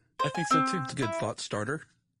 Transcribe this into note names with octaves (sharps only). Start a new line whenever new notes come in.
C5
G#5
C4
E4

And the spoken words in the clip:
I think so too. It's a good thought starter.